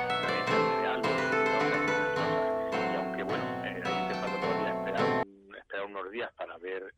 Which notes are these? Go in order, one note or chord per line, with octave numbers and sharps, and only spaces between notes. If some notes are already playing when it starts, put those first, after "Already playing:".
Already playing: B2 F#3 B3 F#5
E5
C5
D5
C3 E3 A3 C5
C3 E3 G3 C4 C5
B4
A4
C5
D3 A3 C4 B4
A4
B4
A2 E3 A3 C4
A2 F#3 C4 C5
B2 F#3 C4
C3 F#3 B3 E5
G5 A5
C5
B2 F#3 A3 C4
B2 A3 C4